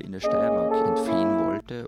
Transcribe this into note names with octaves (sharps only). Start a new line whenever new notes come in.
A#3 C#4 G#4 D#5
A4
E4